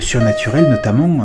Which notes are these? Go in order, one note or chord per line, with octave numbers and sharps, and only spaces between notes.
D#5
D#5